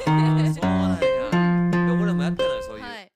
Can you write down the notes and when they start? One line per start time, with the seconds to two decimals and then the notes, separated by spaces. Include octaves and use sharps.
0.07 D#3
0.62 F#2
1.02 C5
1.32 F3
1.73 F3
2.39 C5